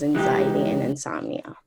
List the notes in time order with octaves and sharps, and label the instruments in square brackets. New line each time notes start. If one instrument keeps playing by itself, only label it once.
[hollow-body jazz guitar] E3 G#3 D#4 G4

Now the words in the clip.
anxiety and insomnia.